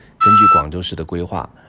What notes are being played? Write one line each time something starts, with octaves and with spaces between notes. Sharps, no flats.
E6